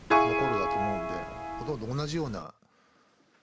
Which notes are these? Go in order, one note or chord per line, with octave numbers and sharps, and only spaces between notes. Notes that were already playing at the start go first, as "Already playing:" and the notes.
E4 G#4 F5 G#5 C#6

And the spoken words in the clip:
の頃だと思うんでほとんど同じような